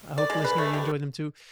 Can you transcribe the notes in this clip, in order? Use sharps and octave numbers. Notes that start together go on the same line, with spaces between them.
D5
G#3
B4
A3
G4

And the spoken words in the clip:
I hope listener you enjoyed them too.